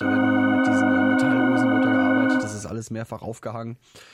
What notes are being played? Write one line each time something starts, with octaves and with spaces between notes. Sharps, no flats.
C4 D#4 F#5